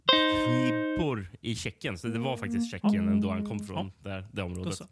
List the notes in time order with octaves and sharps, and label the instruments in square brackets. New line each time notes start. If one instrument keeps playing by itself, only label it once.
[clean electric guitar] D#4 C5
[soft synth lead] A#3
G#3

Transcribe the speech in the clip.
Pribor i Tjeckien. Så det var faktiskt Tjeckien då han kom från där, det området.